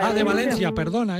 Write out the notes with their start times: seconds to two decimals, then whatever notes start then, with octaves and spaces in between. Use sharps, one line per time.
0.09 G#4
0.20 A3
0.30 G4
0.40 B3
0.51 A3